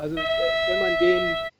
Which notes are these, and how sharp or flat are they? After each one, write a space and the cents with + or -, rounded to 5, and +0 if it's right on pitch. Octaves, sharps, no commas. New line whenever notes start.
E5 -10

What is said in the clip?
Also äh, wenn man den